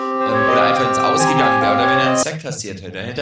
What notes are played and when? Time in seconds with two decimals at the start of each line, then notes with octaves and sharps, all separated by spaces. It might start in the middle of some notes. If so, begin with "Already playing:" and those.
Already playing: C4 G4
0.20 C5
0.31 C4 G4 C#5
0.48 D#5
0.61 F5
0.75 C4 G4 G5
1.18 C4 G4 G#5
1.27 A#5
1.36 G#5
1.61 C4 G4 F5
1.82 C#5
2.05 C4 D#5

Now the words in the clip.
ähm, oder einfach ins Ausgegangen wäre oder wenn er einen Sack kassiert hätte, dann hätte